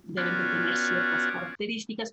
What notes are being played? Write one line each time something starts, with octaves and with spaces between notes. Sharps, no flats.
B3 C#4 F4 F#4 D5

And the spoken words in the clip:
deben de tener ciertas características